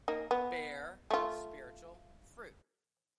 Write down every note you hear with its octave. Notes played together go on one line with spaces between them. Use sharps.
A#3 D#4
B3
A3 F4